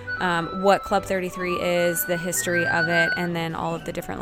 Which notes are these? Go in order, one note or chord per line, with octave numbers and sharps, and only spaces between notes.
F#6
E6
C#6
D6
E6
F#6
A#6
G6
G6
F#6
G6
F#6